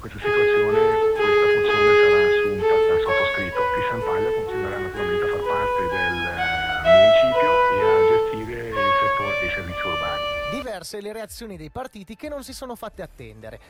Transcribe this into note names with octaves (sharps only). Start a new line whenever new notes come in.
G#4
A4
G#4
G#4
A4
C#5
B4
A4
F#4
G#4
B4
G#5
F#5
E5
B4
A4
C#5
D5
D5